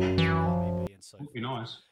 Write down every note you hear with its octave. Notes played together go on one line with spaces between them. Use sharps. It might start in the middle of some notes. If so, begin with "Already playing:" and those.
Already playing: F#2
E3
F3